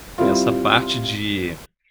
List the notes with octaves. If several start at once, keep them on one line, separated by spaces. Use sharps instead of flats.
G3 C4 E4 F4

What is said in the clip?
Essa parte de